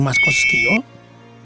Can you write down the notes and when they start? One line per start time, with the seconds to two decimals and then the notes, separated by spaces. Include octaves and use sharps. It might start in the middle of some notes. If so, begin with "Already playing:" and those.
0.14 C#7
0.19 G7
0.25 E7
0.30 D7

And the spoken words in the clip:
más cosas que yo.